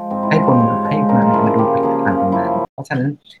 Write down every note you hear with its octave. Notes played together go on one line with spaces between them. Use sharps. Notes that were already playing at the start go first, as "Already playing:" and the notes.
Already playing: F3 G#3
G#2 C4
E4
F3 G#3 F4
G4
G#2 C#5
F3 G#3 C5
C#3 A#4
F4
F3 A#3 E4
F4
C#3 G4
F3 A#3 G#4
C#3
F3 A#3 E4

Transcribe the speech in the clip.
ให้คนให้มามาดูผลิตภัณฑ์ตรงนั้น เพราะฉะนั้น